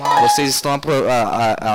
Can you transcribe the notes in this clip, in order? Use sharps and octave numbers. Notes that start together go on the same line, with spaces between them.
B5
A#5
G#5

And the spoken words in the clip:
vocês estão